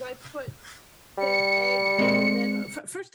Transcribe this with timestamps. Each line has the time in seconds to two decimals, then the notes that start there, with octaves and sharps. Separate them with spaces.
1.18 G3 C#7
1.99 G#3 C4 D5